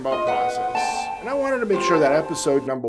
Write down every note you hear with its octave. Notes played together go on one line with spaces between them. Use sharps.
F4 D#5
B4 F#5
G5 A5
F4 G4 C5
C5 A5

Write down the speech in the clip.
about process. And I wanted to make sure that episode number